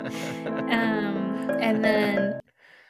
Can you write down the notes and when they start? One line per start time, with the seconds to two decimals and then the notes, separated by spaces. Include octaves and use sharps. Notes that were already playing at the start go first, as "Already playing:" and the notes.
Already playing: E3 A3 C4 E4
0.14 E3
0.47 A3 C4 E4
0.81 E3
1.15 A3 C4 E4
1.49 E3 D5
1.83 A3 C4 E4 D#5
2.17 C3 D5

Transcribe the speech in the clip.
um, and then